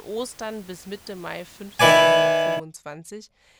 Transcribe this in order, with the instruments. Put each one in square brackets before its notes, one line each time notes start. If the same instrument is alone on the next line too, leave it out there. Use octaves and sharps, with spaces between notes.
[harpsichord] D#3 E4 B4 D5 G#5